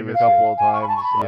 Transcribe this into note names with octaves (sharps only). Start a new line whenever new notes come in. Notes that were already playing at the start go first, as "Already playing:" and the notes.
F5
G#5
C#6
B5
A5
C#6
B5